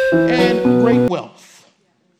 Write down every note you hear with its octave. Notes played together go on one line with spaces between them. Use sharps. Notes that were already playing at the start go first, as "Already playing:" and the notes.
Already playing: C5
E3
F#3 B4
B2
B2